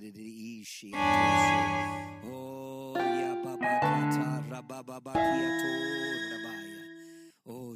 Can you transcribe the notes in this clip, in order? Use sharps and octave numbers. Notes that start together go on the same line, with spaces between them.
E2 G2 D4 C#5 G#5 B5
F4 G4
B3 D#5 G#5
D3 A3 B4 A5
E4 E5 F5 G#5 G#6 A#6